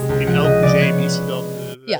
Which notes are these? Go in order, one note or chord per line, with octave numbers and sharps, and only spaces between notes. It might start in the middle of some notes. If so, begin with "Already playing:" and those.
Already playing: C3 G#3
C#2
F3 F#5
C#3 D#5
C#3 D5
B3 C#5
B3